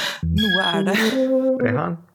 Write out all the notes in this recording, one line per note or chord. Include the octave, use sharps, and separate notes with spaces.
E2
G#6
G3
A3
C4
B3